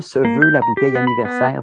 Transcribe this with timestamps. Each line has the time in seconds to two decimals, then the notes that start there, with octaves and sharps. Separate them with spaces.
0.25 A#3
0.42 G6
0.62 A#5
0.77 G4
0.95 B3
1.07 B5
1.25 B3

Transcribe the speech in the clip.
se veut la bouteille anniversaire